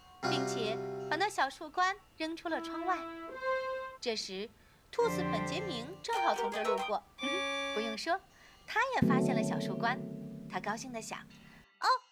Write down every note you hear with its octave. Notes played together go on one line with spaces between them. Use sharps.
C3 G3 F4 F#4
E4
C5
F2 D3 F3 D4 G4 C5
A#4 G5 F6 G6
B3 G4 A#4
G#4 D#5 G5
A#4 B4 C#5 E5
G5 C6 D#6
C#4 D6
D3 D#3 F#3 A3 B3 C4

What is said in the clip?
并且把那小树冠扔出了窗外。这时，兔子本杰明正好从这路过。不用说，他也发现了小树冠。他高兴地想：“哦。”